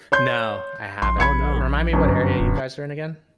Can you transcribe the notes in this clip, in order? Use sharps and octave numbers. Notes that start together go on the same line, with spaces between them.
C#5 C6 G6
A#1 C6
A#1 B5 G#6 C#7
G1 F#2
D#1